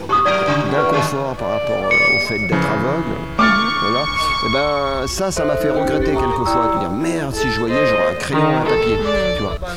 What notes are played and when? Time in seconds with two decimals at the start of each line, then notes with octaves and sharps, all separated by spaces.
0.09 A#2 G4 C#6 D#6
0.25 E2 F#3 A#4 D5
0.47 C#3 D#4
0.64 E2 A2 G4
0.78 B4
0.93 D3 G#3 B3
1.40 D5
1.91 C#7
2.52 C#3 E3 F3
3.39 A3 C#6 D6 F6 A6
5.36 A4 C5 E5 C6 F#6
5.60 D#4 C5
5.76 C#4 G5 F#6
5.88 G4
6.16 A#5 C#6 D#6
6.46 E4 D5 G5 A#5 E6
6.99 E4
7.34 A4
7.70 C5 D#5
8.34 D#3
8.65 A4
9.05 D5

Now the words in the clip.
d'inconfort par rapport au fait d'être aveugle, voilà, et ben ça, ça m'a fait regretter quelquefois. Te dire merde, si je voyais, j'aurais un crayon et un papier. Tu vois.